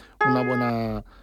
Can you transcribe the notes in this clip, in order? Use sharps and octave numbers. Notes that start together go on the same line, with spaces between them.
G#4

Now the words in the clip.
una buena